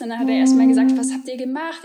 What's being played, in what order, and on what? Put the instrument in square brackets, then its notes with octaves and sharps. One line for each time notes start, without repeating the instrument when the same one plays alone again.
[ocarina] C4